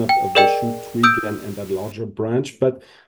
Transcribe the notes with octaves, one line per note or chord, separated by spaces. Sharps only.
G5
G#4 A#4 D5 D#5 G5
D#6 E6 G6 D7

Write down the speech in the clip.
of, of the shoot twig and, and that larger branch, but